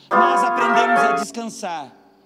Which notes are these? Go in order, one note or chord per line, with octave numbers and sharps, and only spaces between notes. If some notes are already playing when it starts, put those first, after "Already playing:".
G3 B3 F4
C#5 G#5
G4 A#4 E5
G4 A4 F5
C#4 G#4 G#5